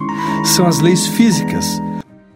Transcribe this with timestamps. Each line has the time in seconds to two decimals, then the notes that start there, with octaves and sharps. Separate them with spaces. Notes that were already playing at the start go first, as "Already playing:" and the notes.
Already playing: D#3 G#3 C#4 E4 C6 C#6
0.09 A#5
0.19 B5
0.26 D#3 G#3 C#4 E4 A#5
0.79 E3 G#3 B3 D4
1.32 E3 G#3 B3 D4 A#5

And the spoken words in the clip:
São as leis físicas,